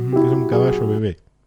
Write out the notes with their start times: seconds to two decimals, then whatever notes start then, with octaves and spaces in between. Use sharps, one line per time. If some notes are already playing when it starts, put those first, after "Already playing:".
Already playing: B2 F#3 F#4
0.12 G4
0.16 B2 E4 F#4
0.51 F#3 F#4 G#4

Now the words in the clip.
que es un caballo bebé.